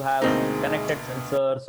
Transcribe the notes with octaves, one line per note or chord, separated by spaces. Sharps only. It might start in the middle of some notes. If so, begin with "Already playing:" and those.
D2 B2 G#3 A#3 C4 D#4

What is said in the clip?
have connected sensors